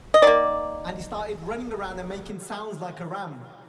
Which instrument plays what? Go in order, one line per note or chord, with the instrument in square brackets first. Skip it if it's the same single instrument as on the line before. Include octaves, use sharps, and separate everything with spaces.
[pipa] D#5
D#3 A#3 D5